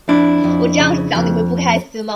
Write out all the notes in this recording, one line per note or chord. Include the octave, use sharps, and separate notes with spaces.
F2 D4 E4
F2
C#3
F2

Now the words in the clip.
我这样讲你会不开心吗？